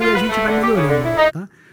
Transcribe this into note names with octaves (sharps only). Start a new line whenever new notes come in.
F4
B4
A3
D3
G4
C#3
D3
E4
D#4